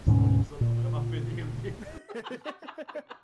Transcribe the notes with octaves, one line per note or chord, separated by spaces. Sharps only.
D2 G#2 B2 C#4
A#2